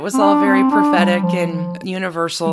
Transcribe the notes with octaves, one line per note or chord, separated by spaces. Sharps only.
C4
D4
C4
D4
G3
F3
F3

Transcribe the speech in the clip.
was all very prophetic and universal.